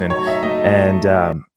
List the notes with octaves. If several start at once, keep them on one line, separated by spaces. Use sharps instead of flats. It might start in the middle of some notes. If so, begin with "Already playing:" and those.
Already playing: A3 D#4
F#3 C#5
D#4 E5
A3 D#5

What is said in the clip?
And and um,